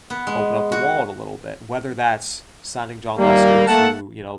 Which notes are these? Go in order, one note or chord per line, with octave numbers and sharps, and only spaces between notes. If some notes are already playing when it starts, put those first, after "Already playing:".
B3
G#3
F#4
D#3 G3 A#3
A3 A#3 F#5 A5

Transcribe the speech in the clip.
open up the wallet a little bit, whether that's signing Jon Lester to you know